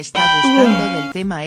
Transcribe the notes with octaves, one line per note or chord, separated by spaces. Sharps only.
G5 B5
C#4 F5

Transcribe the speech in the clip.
está gustando del tema